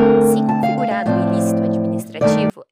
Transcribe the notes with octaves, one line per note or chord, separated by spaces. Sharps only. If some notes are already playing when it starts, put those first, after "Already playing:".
Already playing: D3 A3 C4 A#4
A5
F5
F5
F5
A2 F3 C4 D5
G2 D#3 A3 D5